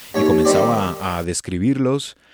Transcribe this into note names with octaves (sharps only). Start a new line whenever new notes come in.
D#2 C#5
D#3 G3 C4 D5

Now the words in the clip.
y comenzaba a describirlos,